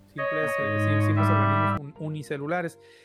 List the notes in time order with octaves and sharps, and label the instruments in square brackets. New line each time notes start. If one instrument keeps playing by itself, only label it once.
[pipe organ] C#5 D#5
[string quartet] G#2
[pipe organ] G3 E5